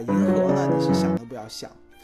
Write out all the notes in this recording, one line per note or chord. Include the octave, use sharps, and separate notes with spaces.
G2 B4
C#5
F#3
C#5
C#3 D5
E3
F#2